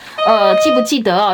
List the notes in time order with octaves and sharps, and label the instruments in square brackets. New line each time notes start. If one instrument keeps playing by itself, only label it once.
[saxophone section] D#5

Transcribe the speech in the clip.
呃，记不记得哦？